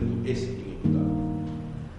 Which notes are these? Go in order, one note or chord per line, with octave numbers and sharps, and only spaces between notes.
F#2 A#2
G2 D#3 A#3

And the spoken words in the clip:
es inimputable.